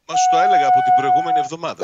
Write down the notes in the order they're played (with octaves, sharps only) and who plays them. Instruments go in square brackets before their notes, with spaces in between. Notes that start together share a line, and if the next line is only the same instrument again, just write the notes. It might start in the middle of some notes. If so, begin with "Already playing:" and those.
[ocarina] F#5